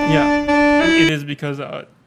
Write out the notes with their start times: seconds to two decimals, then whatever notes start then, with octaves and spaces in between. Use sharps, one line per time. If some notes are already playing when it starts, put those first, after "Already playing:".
Already playing: D4
0.48 D4
0.80 E4